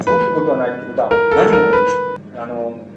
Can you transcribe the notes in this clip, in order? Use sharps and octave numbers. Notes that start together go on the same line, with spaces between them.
B4
A#4
A4
A#4
B4